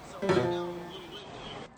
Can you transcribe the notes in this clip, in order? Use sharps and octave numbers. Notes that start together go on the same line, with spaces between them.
G3
F#2
B2
F3